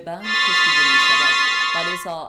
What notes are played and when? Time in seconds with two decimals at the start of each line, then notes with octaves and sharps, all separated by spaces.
0.25 C6 C#6 D#6 F6 A6 B6